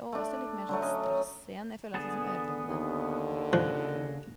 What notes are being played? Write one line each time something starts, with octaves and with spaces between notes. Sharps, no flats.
A3 D4
D3 F#3 A3
C#4 D#5
D3 B3 G#4 A5
D#2 D3
C#3 F3 D#5 F#6